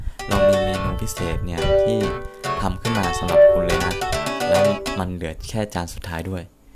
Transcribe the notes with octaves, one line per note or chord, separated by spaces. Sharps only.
G4
D3 A3 D4 F#4
F#4 A4
A2 E3 A3
B2 A3
C#3 G3 G4 B4
B2 A3
C#3 F#3 A3
A2 E3 A3 A4
B4
F#4 A4
D3 G3
A2 F#3 A3 G4 B4
G4 B4
G4 B4
F#4 A4
D3 A3 E4 G4
C#4 E4
B3 D4
C#3 E3 G3 B3 D4
C#4 E4
C#4 E4